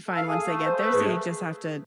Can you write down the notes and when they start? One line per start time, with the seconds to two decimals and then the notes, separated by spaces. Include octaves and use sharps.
0.08 A4
0.17 F5
0.27 G#4
0.47 A3
0.66 C5
0.75 A3
0.85 B4
0.94 G#4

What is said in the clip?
fine once they get there. So yeah. you just have to